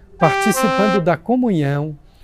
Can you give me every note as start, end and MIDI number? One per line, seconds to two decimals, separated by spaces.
0.21 0.50 67
0.55 0.95 60